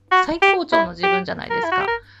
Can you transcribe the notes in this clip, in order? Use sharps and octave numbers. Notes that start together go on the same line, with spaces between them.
F#4
G4
E4
G4
A#4
E4
F#4
G4
A#4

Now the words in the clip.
最高潮の自分じゃないですか。